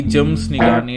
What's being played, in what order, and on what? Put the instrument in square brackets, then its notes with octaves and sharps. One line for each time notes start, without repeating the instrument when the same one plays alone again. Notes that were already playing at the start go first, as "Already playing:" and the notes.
[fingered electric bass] F1 A3
[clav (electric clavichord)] A1 A#2 E3 [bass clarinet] A#3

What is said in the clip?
జెమ్స్ని కానీ